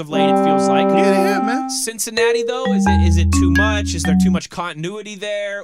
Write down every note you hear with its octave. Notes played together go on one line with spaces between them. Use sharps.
G3 C4
A#4
G3
E2
C#4
G#6
F#3